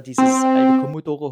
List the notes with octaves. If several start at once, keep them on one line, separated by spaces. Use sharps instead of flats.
C4